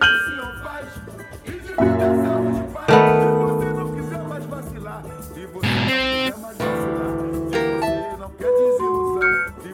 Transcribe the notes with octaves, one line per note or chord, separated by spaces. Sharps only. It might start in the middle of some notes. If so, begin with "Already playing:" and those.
F6 G6 D#7 F#7
F#2 A#2 E5
D#3 A3 B3
G#2 B2
C4
D2 G2 C3 E3 G3
A#3 G4 A#4
E5 A5
B4
F#4 C6
F6 G6 C#7